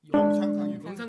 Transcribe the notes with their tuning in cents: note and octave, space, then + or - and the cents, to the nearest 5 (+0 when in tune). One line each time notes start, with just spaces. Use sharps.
G#3 +0 D4 +0